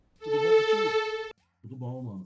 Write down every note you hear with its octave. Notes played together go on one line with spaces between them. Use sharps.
A4